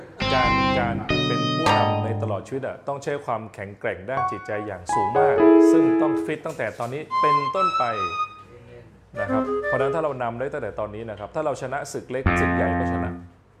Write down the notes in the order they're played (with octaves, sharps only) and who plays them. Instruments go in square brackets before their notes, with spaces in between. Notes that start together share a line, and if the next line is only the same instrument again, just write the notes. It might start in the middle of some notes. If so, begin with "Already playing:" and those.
[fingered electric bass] G#1 [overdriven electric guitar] C4
[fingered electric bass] G1 C2
[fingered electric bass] B2 D3 F#3 [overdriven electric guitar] D#5
[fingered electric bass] G#2 [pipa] D3 G3 A#5
[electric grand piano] F#5 C#6
G#5 B5
G#4 C#5 F#5
E4 G#4 A4
[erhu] C6
E6
D#6
[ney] D5
C4
G#4
D5
G#4
[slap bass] F2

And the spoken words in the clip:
การการเป็นผู้นำในตลอดชีวิตอะต้องใช้ความแข็งแกร่งด้านจิตใจอย่างสูงมากซึ่งต้องฟิตตั้งแต่ตอนนี้เป็นต้นไปนะครับ เพราะนั้นถ้าเรานำได้ตั้งแต่ตอนนี้นะครับ ถ้าเราชนะศึกเล็กศึกใหญ่ก็ชนะ